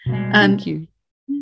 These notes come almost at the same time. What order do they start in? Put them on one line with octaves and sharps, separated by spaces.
B2 A#3 G#3 G3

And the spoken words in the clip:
And Thank you.